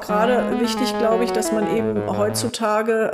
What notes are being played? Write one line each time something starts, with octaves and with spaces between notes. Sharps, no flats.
F#3
F#3
G#3
G#3
B3
A3
G#3
G#3
F#3
F#3
E3
E3
A2
G#2
G#2
A2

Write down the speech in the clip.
gerade wichtig, glaube ich, dass man eben heutzutage